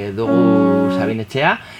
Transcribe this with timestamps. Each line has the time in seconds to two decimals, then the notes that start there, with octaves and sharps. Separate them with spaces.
0.25 F#3 C#4